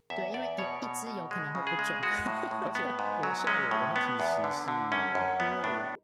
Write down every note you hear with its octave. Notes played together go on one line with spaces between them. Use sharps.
E2 E5
E2 D5
B2 C#5
B2
B2
G#3
C#3
G#4
G#3
G#3 F#4
A2
A2
B3
G#2
F#3
G#3 C#4
A2
B3
E2
D3
D3
F#2 C#4
F#2
B3
A2 D4